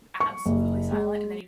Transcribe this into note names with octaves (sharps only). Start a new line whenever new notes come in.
C#6
F#1
G#3